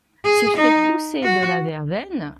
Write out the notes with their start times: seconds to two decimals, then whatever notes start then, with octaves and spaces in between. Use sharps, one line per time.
0.24 G#4
0.57 D#4
1.23 F#4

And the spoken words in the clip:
Si je fais pousser de la verveine,